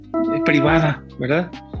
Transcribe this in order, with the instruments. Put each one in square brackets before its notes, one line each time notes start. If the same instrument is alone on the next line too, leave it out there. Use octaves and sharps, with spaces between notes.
[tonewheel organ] E4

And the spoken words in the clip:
Privada, ¿verdad?